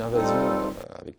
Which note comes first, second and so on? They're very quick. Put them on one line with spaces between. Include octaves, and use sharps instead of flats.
C4 D#4 A4 G3 F4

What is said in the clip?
invasion euh, avec